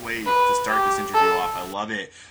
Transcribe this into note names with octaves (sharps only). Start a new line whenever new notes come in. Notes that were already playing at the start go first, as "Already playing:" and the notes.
B4
G4
A4